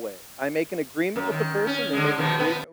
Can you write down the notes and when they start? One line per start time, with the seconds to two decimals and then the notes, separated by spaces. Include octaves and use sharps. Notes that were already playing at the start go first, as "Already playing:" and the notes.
1.16 F#2
1.31 D#3
1.67 C#4
1.93 D3 G#3
2.18 B2 D#3 F3
2.39 B3 B4